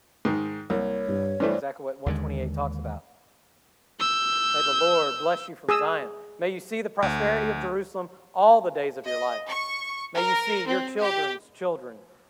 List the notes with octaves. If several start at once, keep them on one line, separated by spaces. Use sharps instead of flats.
G#2 D#3
C2 A#3 C#5
G2
G2 E3 A3 C5 D5
D#2 D3 G#3
E6 G6
G#4 D#6 E6
D2
D#5
C#6
A#4
C4
G4